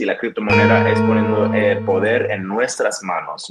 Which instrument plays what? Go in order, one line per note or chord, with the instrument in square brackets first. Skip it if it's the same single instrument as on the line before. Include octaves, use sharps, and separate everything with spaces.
[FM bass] G#2 [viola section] A3 [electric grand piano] A#4 D7 D#7